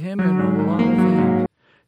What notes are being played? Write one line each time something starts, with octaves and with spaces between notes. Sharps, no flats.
F#3
G#2
G#2
A#3
F#3
G#2